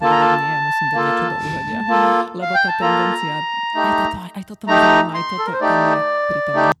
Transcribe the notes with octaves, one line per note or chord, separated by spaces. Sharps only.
A#3 F4 A4 A5
A#5
A5
A#3 F4 A4
A#3 F4 A4
F5
G5
A5
A#3 F4 A4 A#5
A3 D#4 G4
A3 D#4 G4 A#5
C6
A4
A#4
C5
A3 D#4 G4 D5
A3 D#4 G4